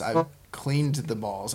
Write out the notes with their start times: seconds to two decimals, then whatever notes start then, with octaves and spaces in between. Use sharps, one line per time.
0.14 E3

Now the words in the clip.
I've cleaned the balls.